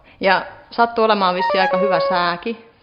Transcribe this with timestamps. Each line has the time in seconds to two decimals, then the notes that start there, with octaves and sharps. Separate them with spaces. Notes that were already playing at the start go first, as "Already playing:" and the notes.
1.39 A#5
1.50 D5
1.60 G#5
1.71 C#5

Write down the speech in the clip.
ja sattui olemaan vissi aika hyvä sääki,